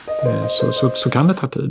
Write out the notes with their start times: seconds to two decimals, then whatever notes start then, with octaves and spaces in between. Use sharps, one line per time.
0.08 D#5
0.19 D#5
0.26 C5
0.42 D#5
0.60 C5
0.76 D#5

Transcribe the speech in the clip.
eh, så, så, så, kan det ta tid.